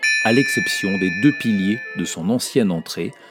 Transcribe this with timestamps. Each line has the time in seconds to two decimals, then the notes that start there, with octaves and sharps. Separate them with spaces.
0.03 A6 D7 D#7